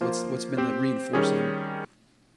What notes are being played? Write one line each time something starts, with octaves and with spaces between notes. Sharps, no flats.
F3 A#3 F4 C5
C4 G4 C5
D#3 G3 C#4 G#4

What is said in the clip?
What's what's been the reinforcing?